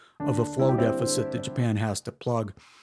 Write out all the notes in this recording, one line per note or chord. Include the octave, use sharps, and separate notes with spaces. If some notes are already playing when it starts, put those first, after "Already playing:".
D2 D4
G3 E4
G4
C4 E4
D3 C4
C4